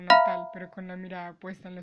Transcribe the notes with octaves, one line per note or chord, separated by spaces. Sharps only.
E5 F5 A#5 B5 F6